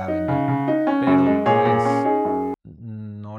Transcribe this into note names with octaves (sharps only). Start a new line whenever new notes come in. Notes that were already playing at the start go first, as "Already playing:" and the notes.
Already playing: C#5 F#5
D#4
C#3
C#3
D#4
C#4
F#2
G#3
A#2 G#4 C#5
A#2
C#4
D#4 G#4
F#2